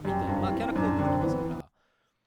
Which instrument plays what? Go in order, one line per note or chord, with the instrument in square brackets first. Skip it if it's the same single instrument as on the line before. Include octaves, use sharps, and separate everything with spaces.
[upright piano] F#2 [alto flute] G4
[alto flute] C4
[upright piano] G2
[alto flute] C4
[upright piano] A2
[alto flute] C4
E4
[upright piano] F#2 [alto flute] D4
[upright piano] D3 [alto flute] C4
[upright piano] E3 [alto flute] B3